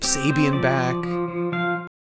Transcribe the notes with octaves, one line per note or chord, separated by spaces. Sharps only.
C4 G4
C4 C5
F3 D5
F3
F3
F3
F3 F5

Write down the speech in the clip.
Sabian back.